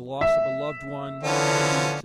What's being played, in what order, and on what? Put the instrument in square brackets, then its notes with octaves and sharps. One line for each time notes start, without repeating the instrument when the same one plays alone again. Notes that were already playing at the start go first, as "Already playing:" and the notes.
[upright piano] E5
[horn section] D3 [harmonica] E3 F3 C#4